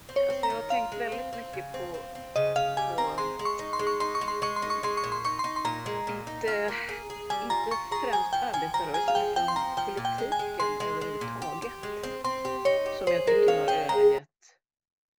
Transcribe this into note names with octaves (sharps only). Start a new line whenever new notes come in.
C4
C#5
C4
A#5
D#3
F4 F5
G#3
C4
C4
C#3
C4
C4
C4
C#3 D#5
C#3 F5
G3 G#5
C4 A#5
G#3 C6
G#3
C#6
D#4
C6
G#3
C#6
D#4 C6
C#6
G#3
C6
G#3 C#6
C6
D#4
C#6
G#3 C6
C#6
A#2
C6
D#4 C#6
D#4 C6
C6
A#2 A#5
G#3
A#2
D#4
F4
A#3
G#4
G#4
G3 G#5
F4 A#5
F4 C#6
G#4 A#5
F3 G#5
F3 G5
F3 G#5
F3 A#5
G#4 G#5
F5
F3 G5
C4 G5
C6
F3 A#5
F3 G5
A#2
G5
G#3
G#5
G#3
G#3 C6
G#3
G#3
A#2
G4
G4
G#3
C4
C4 C6
G4
D#4 C#5
G4
G#4 C5
G#3 A#4
C#4 F5
G#4 G5
G#3 A#5